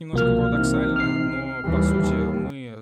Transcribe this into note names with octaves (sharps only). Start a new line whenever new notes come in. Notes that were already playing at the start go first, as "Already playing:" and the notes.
C2 B2 F3 F#3 A#3 F6
C3 E3 C4 D#4
F6 C7
D#2 E3 G3 G4
D#2